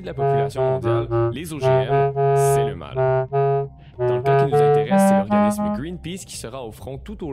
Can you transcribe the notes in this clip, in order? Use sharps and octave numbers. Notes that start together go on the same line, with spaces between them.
C#3
C3
A#2
A#2
C3
C#3
C#3
C3
C#3
B2
C#3
D3
G3
G#3
G#3